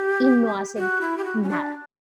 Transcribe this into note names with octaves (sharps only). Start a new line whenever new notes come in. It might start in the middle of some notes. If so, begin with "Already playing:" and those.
Already playing: G4
F#4
E4
G4
F#4
C#4
D4